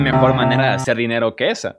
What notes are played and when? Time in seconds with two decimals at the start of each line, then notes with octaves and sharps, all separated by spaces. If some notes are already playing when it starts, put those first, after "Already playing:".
Already playing: D2
0.13 C3
0.42 C3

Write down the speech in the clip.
mejor manera de hacer dinero que esa.